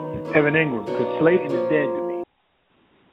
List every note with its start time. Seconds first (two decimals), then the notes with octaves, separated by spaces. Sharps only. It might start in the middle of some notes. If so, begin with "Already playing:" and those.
Already playing: D#3 F#3 B3
0.25 A#3 C#4 E4 A4
0.86 B2 F#3 A#3 D4
1.49 F3 A#3 C#4 F4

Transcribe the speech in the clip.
Evan Engram, because Slayton is dead to me.